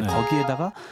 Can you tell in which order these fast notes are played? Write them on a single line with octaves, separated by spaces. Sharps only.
G#4 A#5 F5